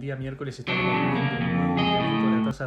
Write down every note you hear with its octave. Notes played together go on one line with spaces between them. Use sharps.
F#3 D4
E2 C#3
A#3
F2
G#4 D#5
A2